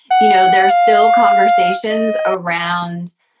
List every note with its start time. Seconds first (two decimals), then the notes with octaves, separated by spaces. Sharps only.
0.11 F#5
0.63 F#5
0.70 F5
1.89 D#5